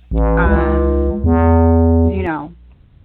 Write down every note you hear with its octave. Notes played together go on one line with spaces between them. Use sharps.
A1
C#2
E2